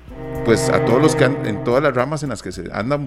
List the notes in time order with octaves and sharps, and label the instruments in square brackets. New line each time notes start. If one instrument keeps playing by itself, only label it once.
[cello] C3 D#3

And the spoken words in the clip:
pues a todos los que han, en todas las ramas en las que se andan